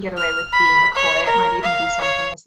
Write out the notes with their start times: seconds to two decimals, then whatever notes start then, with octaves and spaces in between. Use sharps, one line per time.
0.17 F6
0.52 B5
0.95 C#5
1.26 A#4
1.63 F5
2.01 C#5